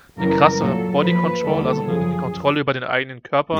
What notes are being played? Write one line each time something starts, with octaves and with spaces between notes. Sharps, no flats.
F#2 C#3 E3 G3 A#4
A#2 F#3 A4
A#2 F3 B4
D#2 D3 G3 A4
F#2 C#3 F3 G#4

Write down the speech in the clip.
eine krassere Body Control, also eine Kontrolle über den eigenen Körper.